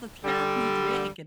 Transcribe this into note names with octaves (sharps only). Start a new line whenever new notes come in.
D3 G3